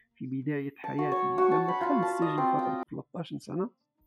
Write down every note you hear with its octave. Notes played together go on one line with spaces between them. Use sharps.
A5
F#4
C#5
F#4
A5
B5
F4
A5
D#5
C4
G5